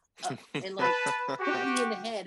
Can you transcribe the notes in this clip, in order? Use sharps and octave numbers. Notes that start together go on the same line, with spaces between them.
B4 A5
F#4 G4